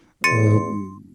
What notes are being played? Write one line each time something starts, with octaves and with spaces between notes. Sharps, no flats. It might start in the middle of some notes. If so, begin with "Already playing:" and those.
E2 C6 A6 C#7 D#7